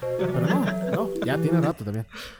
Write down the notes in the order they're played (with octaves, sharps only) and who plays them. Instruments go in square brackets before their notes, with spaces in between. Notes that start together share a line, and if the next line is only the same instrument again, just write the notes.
[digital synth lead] B2 [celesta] C5
[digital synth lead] C3 [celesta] F#4
[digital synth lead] E3 [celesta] D5
[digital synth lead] F#3 [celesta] A4
[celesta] E5
B4
G4
E4
[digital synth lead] E3 [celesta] G4
[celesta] E4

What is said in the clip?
Pero no, no, ya tiene rato también.